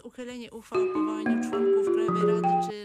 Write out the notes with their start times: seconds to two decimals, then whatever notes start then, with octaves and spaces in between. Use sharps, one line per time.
0.75 F#4
0.95 D#4
1.26 A#3
1.53 G4
1.87 F4
2.08 F3
2.21 G#4
2.44 G5